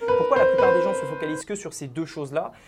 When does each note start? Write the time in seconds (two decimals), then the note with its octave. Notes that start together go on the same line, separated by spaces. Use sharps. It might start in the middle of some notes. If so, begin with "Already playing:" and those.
Already playing: A#4
0.08 B4
0.36 C5
0.58 B4
0.63 C5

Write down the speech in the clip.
Pourquoi la plupart des gens se focalisent que sur ces deux choses-là?